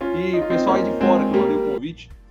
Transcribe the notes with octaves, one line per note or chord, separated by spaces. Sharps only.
C#4 F4
D#4
F4
C4 D#4
A#3 C#4
G#3 C4
G3 A#3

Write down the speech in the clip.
E o pessoal aí de fora, que eu mandei o convite,